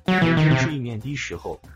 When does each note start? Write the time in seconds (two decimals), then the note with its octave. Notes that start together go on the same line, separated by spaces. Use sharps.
0.08 F#3
0.22 E3
0.37 D#3
0.51 C3